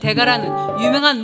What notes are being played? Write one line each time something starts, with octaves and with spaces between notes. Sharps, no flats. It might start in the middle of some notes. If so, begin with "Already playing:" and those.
D3
C#4
G4
D5
D#5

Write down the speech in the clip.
대가라는 유명한